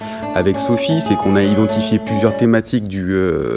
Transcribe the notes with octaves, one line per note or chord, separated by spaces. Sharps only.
A3
D4
C#4
A3
G#4
G3
F#3
A3
C#4
G3